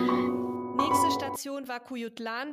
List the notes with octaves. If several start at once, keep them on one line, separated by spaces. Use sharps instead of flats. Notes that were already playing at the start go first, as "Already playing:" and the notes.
Already playing: A#2 F#3 B3 D#6
C#6
C#6
B5